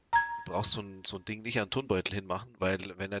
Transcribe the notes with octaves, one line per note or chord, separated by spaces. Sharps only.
A#5 G#6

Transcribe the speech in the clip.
du brauchst so ein, so ein Ding nicht an den Turnbeutel hinmachen, weil wenn er